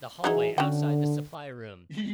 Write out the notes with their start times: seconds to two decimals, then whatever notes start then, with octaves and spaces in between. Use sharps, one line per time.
0.24 E3 F#3 D#4 E4 G#4
0.58 D3 C#4 F#4 G5